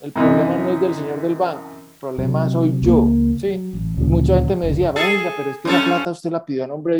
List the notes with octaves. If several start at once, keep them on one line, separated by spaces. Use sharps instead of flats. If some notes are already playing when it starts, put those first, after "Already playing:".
F#2 C3 E3 D#4
C3 F#3
C#2 F#3 A#3
F#3
A1
D2 A#2 C#3 F3
F#1 C#2 D3
G#4 A4
F#2 C#4 A4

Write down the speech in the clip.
El problema no es del señor del banco, el problema soy yo. ¿sí? mucha gente me decía, venga, pero es que esa plata usted la pidió a nombre